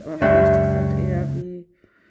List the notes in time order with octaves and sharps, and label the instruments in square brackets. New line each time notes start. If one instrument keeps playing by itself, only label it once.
[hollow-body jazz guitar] C#2 F#2 D4 G4 C#5 E5